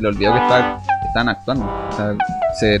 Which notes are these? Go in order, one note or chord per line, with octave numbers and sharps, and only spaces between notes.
D3 G3 B3 D4 G#5
G5
G#2 E3 G3
F#5
E5